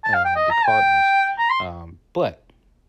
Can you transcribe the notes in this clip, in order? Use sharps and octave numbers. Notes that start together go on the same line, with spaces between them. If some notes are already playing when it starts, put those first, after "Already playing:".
A5
F5
G5
D#5
A#5
G5
A#5
C6